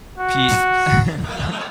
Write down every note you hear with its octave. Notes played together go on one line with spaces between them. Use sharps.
F#4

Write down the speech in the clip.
Puis.